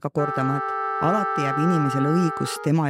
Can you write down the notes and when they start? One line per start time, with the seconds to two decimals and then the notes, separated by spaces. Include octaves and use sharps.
0.17 G4 A4
2.43 G#4 A#4